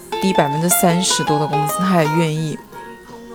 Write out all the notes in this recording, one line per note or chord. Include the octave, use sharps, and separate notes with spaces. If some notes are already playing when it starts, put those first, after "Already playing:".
A4
A5
F5
A4
B4
G#5
G#4
D#5
A#4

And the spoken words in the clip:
低百分之三十多的工资，他也愿意